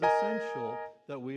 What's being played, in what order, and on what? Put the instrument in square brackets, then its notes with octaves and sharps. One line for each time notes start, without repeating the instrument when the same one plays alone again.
[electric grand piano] A#4 D#5 G#5 A#5